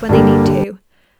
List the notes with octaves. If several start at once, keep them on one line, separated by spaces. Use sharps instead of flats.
G2 D3 G3 A#3
D3 G3